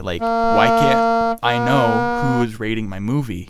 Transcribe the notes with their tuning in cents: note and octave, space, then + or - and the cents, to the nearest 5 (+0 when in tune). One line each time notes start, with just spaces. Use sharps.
A#3 -25
A#3 +45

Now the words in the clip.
Like, why can't I know who is rating my movie?